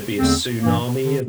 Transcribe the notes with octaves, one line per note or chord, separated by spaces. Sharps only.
E2 D3 A3 C4
G2 E3 A#3
D3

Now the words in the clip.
to be a tsunami of